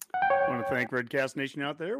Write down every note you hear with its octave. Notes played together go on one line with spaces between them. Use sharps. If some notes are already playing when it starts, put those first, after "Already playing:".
F#5
G5
C#5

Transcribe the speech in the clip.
want to thank Redcast Nation out there.